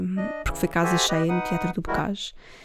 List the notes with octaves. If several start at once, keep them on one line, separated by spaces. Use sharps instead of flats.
D4 D#5
C#3 E3
F#4 G4 A4 C5 E5 G#5
G4 B4 D#5
D#4 B4 F#5 D#6
E3 G3 G#3 E4 F#4 A#4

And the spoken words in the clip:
porque foi casa cheia no Teatro do Bocage